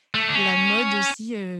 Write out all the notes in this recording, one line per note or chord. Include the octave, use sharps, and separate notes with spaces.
A3
D4
C#4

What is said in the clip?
la mode aussi